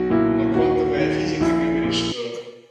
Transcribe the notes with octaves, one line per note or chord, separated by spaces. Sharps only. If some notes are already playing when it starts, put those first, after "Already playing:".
Already playing: B1 F#4
A#2 E4
D#2 F#4
D#3
A#1 E4
A#2